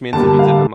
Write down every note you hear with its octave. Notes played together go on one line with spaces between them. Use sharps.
D3 G3 A#3 A5
F5